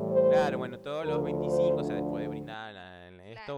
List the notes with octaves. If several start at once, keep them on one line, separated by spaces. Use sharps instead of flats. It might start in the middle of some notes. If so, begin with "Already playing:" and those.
Already playing: A2 E3 G3
C5
D2 D3 F3 A#4
C5